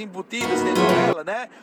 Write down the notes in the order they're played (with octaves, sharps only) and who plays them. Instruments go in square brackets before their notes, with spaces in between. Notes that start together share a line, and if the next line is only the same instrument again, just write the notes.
[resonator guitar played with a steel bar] A#3 B3 [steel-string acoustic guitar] D#4 F#4
[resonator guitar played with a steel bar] A3 C#5 [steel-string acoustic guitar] F4 G#4 E5
[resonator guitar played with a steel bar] C3 C4 B4 [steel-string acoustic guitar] C#5